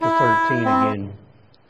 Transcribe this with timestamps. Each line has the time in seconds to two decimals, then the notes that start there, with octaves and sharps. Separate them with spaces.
0.02 E4
0.65 C4